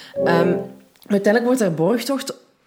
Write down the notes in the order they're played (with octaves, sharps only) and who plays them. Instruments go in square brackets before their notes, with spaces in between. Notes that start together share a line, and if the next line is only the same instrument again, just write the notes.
[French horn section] F2 C3 G3 C#5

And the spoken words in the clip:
Um, uiteindelijk wordt haar borgtocht